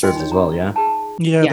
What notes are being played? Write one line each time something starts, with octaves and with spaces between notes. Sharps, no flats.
F4 D#5 G5 C6
D#4 C#5
A#5
G#4 A5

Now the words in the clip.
Serbs as well. Yeah. Yeah, Yeah.